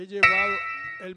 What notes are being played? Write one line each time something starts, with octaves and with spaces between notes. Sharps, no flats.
E6 A#6 B6 C#7 D7 E7